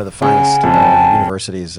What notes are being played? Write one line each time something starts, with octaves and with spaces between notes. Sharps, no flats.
C#3 F#5 G#5
F2 A5
G#5
G5 A5